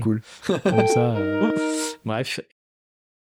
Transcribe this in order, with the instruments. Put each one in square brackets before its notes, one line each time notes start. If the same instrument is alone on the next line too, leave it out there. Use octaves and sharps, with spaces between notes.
[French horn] A4 [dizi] G5
[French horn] D#4 [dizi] A#4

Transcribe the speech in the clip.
cool. Comme ça. euh, Bref.